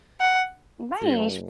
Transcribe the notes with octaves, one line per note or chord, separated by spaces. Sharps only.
F#5